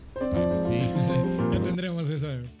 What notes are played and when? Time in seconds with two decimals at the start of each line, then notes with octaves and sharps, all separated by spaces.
0.16 C5
0.21 C4 D5
0.35 F3 D5
0.50 G#2 C5
0.65 F4
0.80 C4
0.95 F3
1.09 C4 C5
1.24 G3 C5
1.38 A#2 A#4
1.54 A#2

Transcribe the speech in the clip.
Para mí sí. Ya tendremos esa.